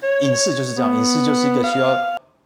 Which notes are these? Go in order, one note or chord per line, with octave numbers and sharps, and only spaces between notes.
C#5
B3
F5